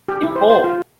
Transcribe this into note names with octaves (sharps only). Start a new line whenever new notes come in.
G4
E4
C5
C5
F4